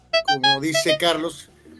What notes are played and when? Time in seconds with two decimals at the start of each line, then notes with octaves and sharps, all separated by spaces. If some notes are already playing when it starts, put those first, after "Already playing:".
0.14 E5
0.28 G5
0.44 G#5
0.75 E5
0.89 D#5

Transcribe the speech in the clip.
como dice Carlos,